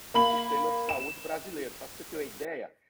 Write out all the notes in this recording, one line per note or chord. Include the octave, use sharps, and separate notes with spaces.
A#3 B5 F#7
E7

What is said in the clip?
o sistema de saúde brasileiro. Para você ter uma ideia,